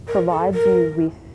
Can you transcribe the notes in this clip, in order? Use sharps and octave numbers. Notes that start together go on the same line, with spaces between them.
A#4
A4
A#4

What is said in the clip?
provides you with